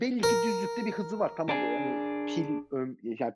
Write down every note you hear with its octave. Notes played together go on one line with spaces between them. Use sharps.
A#4
D4 G#4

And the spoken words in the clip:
belli ki düzlükte bir hızı var. Tamam hani pil yani